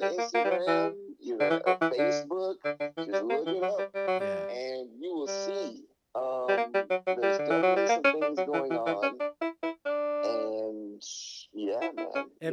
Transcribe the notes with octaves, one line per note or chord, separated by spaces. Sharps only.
G3
A#3
A#3
G3
F#3
E3
D3
E3
F#3
E3
D3
D3
D3
E3
G3
A#3
E3
F#3
G3
G3
F#3
G3
G3
G3
A#3
G3
F#3
F#3
G3
D3
E3
F#3
G3
A#3
C#4
D4
F#3
E3
E3
E3
C#4
D4
E4
E4
D4
E4
E4
C#4